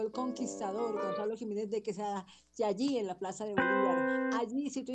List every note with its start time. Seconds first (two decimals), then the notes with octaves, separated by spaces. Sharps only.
0.14 A2 C#5
0.38 G2
0.63 D#1 C#5
0.78 A1 G#4
0.96 A#4 B4 D5
3.58 C4 B4 C5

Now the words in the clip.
el conquistador Gonzalo Jiménez de Quesada, y allí en la Plaza de Bolívar, allí sitio